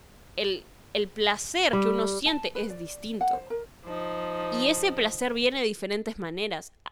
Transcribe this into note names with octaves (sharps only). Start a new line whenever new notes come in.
G3
A5
B4
D5
F#5
C5
A#4
F3 D#4